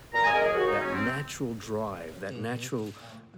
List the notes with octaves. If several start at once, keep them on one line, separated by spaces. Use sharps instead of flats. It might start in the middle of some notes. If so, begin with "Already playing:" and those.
A#2 A#5
G#5
G#3 A#4
G#4
D#2 F#4
D#4
C#3 F#3
C#4
C4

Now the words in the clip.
Uh, that natural drive, that natural uh,